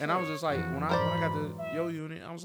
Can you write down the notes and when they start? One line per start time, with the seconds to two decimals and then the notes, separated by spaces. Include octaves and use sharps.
0.13 C#5
0.48 F2 E3 F3 F#4
0.89 G#2 E3 F#3 A#4 C5 D5 B5
1.59 E5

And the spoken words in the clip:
And I was just like, when I when I got the yo unit, I was